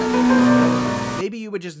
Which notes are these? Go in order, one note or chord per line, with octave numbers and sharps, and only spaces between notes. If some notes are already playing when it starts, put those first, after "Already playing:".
Already playing: E2 F#3 A4 A#4
E2 B4
C5
B2
D5
F#3
G#2